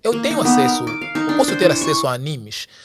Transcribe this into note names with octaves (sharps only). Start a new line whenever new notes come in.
A#3
D#4
B3
A#4
D6
F5
D#4
D4
C5
E3
C#6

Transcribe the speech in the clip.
Eu tenho acesso. Eu posso ter acesso a animes,